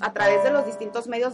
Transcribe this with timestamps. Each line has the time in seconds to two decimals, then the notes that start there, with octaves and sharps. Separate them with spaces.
0.20 C#3 G3 G#3 D5 E5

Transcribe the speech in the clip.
a través de los distintos medios